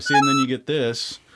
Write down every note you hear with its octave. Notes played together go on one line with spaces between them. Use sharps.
F#6
G#5
E6